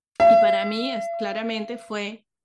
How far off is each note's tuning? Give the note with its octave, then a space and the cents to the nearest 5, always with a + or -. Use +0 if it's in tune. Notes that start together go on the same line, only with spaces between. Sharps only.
E5 +45